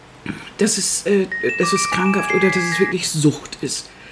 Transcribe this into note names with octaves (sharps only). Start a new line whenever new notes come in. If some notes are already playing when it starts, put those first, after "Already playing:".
A#6
E7
D6
D7
G#5
E7
G#6
C7
B6
G#6
A#6